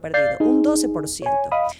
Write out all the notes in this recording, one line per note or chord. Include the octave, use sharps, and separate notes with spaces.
D5 F5 G6 A6 C7
D#4 G#4
C#5 G#5
D#5 F5 B5 D#6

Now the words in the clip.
perdido, un 12%.